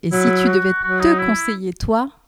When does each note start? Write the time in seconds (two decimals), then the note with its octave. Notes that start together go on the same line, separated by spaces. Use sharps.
0.11 F#3 E4
0.47 F#4
0.83 F#3 F#4
1.00 D#4
1.19 E4